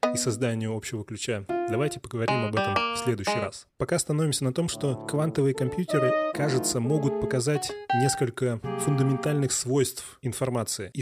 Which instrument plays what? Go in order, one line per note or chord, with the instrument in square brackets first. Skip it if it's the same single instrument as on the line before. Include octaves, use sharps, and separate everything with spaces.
[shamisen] B3 D#5
[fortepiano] F4
[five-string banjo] G#3
G3
A#3
G#3
[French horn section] D2 A2
D2 A4
D#4 C#5 D#5
E3 F#3 A3 D#4 F4
A3 G#4
[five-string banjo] F#4
G#4
G4
[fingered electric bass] C3 F#3 G3 [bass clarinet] A#3 [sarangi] G4 [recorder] G#4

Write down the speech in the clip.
и созданию общего ключа. Давайте поговорим об этом в следующий раз. Пока становимся на том, что квантовые компьютеры, кажется, могут показать несколько фундаментальных свойств информации и